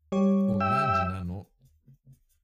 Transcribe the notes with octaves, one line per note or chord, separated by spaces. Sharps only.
G3 G4 C#5
E5 G5 E6